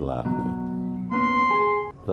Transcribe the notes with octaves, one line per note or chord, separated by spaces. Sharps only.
B2 F#3
A#3 B3 C#4 C6
G#4